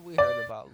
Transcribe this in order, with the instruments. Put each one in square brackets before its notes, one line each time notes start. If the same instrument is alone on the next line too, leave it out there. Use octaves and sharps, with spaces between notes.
[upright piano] D5